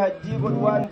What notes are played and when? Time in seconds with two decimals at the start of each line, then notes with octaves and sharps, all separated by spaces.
0.23 E3
0.31 C3
0.39 C#3
0.46 A#3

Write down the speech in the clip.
hajjii godhu waan